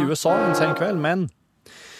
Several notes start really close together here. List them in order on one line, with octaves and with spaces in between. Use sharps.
D3 C#4 F3 D#3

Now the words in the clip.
i USA en sen kveld. Men